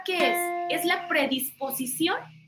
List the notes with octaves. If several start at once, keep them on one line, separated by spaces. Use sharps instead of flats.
F4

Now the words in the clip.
qué es? Es la predisposición